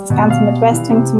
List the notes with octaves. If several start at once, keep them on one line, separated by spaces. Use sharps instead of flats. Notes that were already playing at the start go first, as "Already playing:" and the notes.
Already playing: G3
B2
B2 F5
G3
E3
C3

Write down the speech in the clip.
das Ganze mit Westwing zum